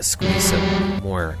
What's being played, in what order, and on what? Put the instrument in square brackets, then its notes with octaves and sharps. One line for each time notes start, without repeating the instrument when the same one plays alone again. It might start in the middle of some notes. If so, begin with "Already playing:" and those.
[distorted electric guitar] F#3 G3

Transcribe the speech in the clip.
squeeze some more